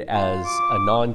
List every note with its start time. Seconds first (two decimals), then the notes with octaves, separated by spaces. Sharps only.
0.15 F4
0.45 D6